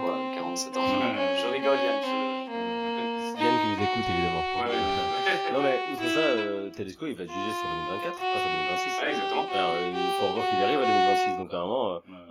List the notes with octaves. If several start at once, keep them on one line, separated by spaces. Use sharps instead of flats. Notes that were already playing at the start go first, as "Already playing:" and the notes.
Already playing: C4
C4
C#4
C#4
C4
A#3
D#4
F#4
G4
F#4
E4
F4
F#4
G4
F#4
G4
F#4
F#4